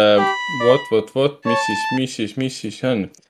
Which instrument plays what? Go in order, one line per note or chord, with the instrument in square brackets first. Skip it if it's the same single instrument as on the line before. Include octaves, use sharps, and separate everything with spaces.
[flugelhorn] G4 [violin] B5
[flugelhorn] D5
[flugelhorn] C#5 [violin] A5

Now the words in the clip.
vot, vot, vot, mis siis, mis siis, mis siis on?